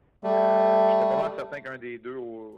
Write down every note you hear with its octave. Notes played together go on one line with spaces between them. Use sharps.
G3 A3